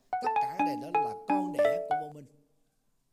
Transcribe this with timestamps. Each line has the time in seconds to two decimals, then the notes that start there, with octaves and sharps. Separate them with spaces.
0.13 F#5
0.24 A4 A5
0.36 G#5
0.59 D4 G#5
0.95 A4 G#5
1.30 D4 G#5
1.59 D5
1.65 A4 E5
1.91 F#5